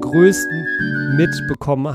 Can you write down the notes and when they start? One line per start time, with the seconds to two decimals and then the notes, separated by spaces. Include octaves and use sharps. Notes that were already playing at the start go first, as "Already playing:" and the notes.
Already playing: B3 D4 F#4
0.13 G#6
0.34 G#6
0.50 A6
0.65 G#6
0.79 C#3 F#3 A3 D4 G6
0.94 F#6
1.09 G6
1.24 G#6